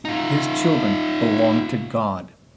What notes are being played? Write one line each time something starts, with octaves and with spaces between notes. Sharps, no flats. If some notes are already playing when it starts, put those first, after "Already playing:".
D#4 F4